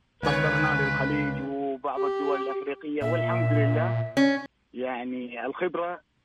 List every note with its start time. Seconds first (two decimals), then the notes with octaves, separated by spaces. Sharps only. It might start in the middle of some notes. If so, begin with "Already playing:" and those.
0.23 C#2 A#2 D3 B4 C#5 G#5
1.95 G4
3.01 A#2 E5
4.17 C#4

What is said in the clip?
صدرناه للخليج وبعض الدول الأفريقية. والحمد لله يعني الخبرة